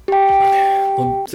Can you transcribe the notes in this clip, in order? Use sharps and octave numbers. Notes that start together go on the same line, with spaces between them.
G4 G5